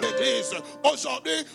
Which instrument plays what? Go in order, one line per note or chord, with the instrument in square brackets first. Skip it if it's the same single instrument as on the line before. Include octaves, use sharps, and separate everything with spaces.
[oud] D4 C5